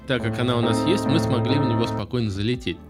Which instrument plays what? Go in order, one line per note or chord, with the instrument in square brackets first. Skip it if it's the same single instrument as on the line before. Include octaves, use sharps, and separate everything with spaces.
[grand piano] A2
A3 C4 D#4
A2
A3 C4 D#4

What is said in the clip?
Так как она у нас есть, мы смогли в него спокойно залететь.